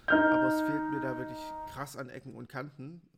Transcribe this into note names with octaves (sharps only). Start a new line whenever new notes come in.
D#4 F6 G6